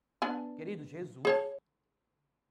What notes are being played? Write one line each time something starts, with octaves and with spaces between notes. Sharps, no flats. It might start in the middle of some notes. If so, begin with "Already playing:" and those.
B3 D4 G#5
G#4 C#5 A5